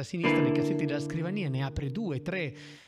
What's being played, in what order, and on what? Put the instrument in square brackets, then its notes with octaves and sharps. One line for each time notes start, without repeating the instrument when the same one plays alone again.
[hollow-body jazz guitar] D3 A#3 E4 B4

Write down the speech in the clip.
a sinistra nei cassetti della scrivania, ne apre due, tre.